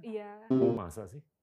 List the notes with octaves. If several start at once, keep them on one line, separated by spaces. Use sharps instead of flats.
C3
A#2